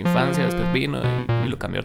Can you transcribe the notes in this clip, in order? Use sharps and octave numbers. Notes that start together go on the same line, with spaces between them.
F3
B2
A#2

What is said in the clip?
infancia, después vino y, lo cambió